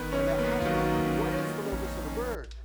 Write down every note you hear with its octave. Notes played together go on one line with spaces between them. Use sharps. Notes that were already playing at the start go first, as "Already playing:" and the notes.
Already playing: D#3 B3 B4
F#2 C#4 C#5
A#3 B3 B4
F4
D#3 F#3 F#4
D#4
A#3
C#4
A#3
F4
A#3 D#4
C#4
F2
D#4
F2
C#4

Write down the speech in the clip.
But if I ask you, what is the logos of a bird?